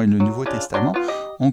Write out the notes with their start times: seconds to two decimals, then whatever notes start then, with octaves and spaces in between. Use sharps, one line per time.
0.20 F#3
0.46 C#3 D4 F4
0.74 F#3 D4 C6
0.94 B3 F4
1.08 G4 D#5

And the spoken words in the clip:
et le Nouveau Testament, en